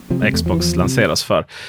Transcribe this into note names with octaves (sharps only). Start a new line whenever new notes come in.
C3 F3
G#3
E2 A3
F3
E3
E2 F3
C3